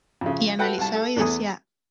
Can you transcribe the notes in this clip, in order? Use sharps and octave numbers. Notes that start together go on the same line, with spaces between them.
F2 C#3
F#4 A4 B4 F#5 G5
C2 A5
A4
E2 A3 B3 G#5 D#6